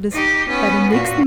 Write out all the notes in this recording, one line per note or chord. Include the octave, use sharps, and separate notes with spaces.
D#4 G4
B3 C#4
A#2 F#4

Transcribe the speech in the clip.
das bei dem nächsten